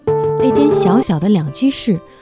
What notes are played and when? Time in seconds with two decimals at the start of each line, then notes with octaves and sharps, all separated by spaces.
0.07 D3 A4
0.24 D3 A4
0.40 A4
0.50 A3
0.55 G#4
0.71 D3 G4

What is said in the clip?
那间小小的两居室